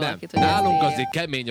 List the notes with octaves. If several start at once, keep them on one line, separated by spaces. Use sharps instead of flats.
G5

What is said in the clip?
valakit, hogy nálunk ezt azért kemény